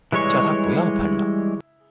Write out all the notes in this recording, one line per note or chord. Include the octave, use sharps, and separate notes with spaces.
E3 G3 G#3 C#5 C#6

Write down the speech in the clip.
叫他不要喷了。